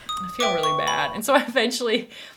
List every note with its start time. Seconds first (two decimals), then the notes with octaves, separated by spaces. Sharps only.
0.09 D#6
0.40 B4 E5 G5 D6
0.63 C#6
0.88 B5